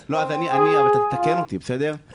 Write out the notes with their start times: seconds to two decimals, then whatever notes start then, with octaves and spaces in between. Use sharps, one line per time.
0.12 C4
0.52 G#4
1.12 F4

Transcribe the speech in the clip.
לא, אז אני, אני, אבל תתקן אותי, בסדר?